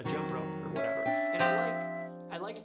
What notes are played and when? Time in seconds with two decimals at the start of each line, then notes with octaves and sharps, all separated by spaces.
0.04 F2 D#3 F#3
0.76 C#4 E5
1.06 D4 G5
1.39 F3 C4 G4